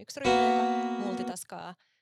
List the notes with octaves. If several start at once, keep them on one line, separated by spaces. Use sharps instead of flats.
A#3 B3 F#4